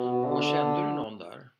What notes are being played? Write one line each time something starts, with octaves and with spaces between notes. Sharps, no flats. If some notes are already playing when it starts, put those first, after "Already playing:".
Already playing: B2
D3